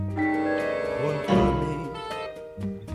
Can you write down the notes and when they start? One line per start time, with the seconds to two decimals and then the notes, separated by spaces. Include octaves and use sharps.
0.16 C#3 A3 D4 D#4 G5 B6
0.45 B4 D5 G#6
1.28 A#2 F#3 G3 F5 B5
1.93 A4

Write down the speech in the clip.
junto a mí,